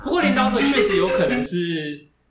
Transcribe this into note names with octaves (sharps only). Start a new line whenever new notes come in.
G3
G#3
C#4
G#4
G4
C5
B3